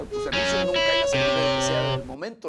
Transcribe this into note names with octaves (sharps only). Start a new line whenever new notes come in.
G#4
F#3 C#4 C#5
E4
C3